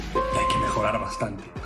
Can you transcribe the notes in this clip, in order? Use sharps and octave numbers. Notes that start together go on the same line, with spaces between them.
C5 C#5